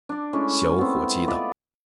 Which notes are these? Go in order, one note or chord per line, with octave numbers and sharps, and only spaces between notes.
D4 D5
G#3 A3 C#4 E4
B3 C4
F4 B4 D5 D#5